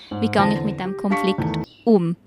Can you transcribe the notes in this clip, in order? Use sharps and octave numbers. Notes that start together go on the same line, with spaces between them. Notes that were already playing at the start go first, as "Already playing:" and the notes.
G#2
E2 D3 C4 A5 A#6
G4
D4 G4 F5 C#6 B6 C#7
E2 D#3 A3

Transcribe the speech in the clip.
wie gehe ich mit dem Konflikt um.